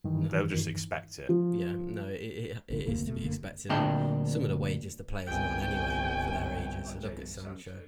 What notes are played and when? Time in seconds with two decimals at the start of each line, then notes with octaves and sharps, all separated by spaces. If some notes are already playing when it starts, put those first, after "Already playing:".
0.04 G2 D#3 E3
1.29 F3
2.70 G1 D3
2.87 F1 D2 A#3
3.07 B2 A3
3.22 F#1 D3 A#3
3.70 D2 A#2 D4 D#5 G5
5.28 G1 C2 G5 G#5